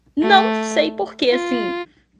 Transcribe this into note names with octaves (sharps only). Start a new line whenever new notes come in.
A3
F4